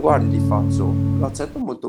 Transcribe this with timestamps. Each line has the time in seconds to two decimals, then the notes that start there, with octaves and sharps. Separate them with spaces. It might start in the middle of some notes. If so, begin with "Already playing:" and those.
0.09 G2 C#3 A3 C#4